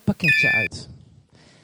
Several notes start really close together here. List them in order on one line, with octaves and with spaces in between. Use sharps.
D#7 A6 D7